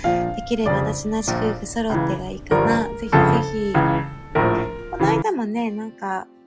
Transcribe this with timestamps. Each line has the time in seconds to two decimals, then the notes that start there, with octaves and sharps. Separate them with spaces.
0.04 A#1 A#2 F3 F5
0.66 F1 F2 C#3 D5
1.28 A#1 A#2 F3
1.90 C#2 C#3 E3
2.51 A1 G2 D3 F3 A#4
3.12 G1 F2 C#3 F3 A4
3.74 C#2 C#3 E3
4.35 A#1 A2 F3 A#4
4.99 C#3 E3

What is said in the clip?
できればなしなし夫婦揃ってがいいかな。ぜひぜひ。この間もね、なんか、